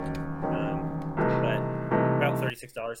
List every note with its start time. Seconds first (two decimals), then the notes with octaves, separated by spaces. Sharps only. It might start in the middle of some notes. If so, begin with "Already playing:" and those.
Already playing: E1 D#2 D#3 F#3 C#4
0.42 E1 D#2 D#3 F#3 C#4
1.17 C2 C3 E3 A3 D#4
1.91 C2 C3 E3 A3 D#4